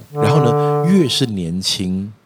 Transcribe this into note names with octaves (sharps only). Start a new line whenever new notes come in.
D3